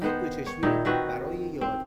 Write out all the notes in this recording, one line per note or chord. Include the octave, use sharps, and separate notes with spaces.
D#3 B3 C5
C#5
A#2 D#3 D#4 E4
D#3 C4 F#4 B4
C4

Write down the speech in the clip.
های دوچشمی برای یاد